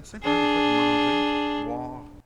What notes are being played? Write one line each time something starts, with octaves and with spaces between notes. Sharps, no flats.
D4 G#4